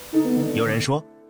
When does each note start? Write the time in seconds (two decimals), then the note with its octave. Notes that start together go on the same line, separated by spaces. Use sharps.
0.13 D#4
0.25 B3
0.37 D3